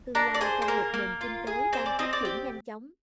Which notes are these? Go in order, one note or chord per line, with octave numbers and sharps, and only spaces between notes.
D4 A#4
D5
G#4 C5
C5
A#3 A#4
A#3
F4
G#4
C4 C5
D5
C4 D#5
D5
G4